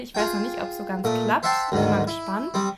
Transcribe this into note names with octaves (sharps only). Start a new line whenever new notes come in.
F4 G#4 G5
A#2 A3
C5 E5 F#5 G5 A5 C6
D2 G#2 D#3
E4
G3 C4